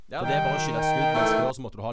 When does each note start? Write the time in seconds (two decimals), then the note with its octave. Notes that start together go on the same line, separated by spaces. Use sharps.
0.23 D#3 G5
0.78 G5
1.13 D#3 E3 A3